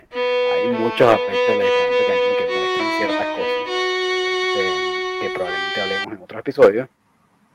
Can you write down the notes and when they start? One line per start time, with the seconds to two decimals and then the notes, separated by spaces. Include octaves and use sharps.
0.12 B3
0.72 A3
1.01 B3
1.31 B3
1.61 B3
1.90 B3
2.49 F#4
2.79 E4
3.08 D#4
3.38 B3
3.68 F#4
5.46 G4